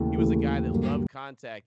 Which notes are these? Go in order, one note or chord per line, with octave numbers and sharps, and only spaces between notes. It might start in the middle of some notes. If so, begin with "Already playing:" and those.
Already playing: D#2 C#3 E3 A3
D#2 C#3 E3 A3
G2 D3 F#3 A#3